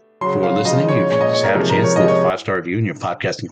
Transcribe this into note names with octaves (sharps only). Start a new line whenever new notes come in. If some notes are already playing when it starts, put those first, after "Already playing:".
C#3 F#3 C6
F5
C#3 F3 G#3 D#5
C#5
A#2 G#3 C#5
D#5
C#5
A#4
C3 F3 G#3 A#4
A#4
C#5
C3 F3 G#3 D#5
C#5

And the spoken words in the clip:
for listening. If you just have a chance, to leave a five star review in your podcasting